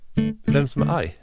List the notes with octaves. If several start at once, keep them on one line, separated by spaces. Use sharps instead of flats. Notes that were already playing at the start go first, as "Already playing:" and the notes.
G2 D3 A3
G2 D3 A3
D3 A3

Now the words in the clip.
vem som är arg?